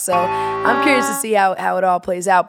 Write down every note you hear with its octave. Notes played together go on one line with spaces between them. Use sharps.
A1 G4 A5 C#6 D#7
C#4 D4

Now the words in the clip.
So I'm curious to see how, how it all plays out.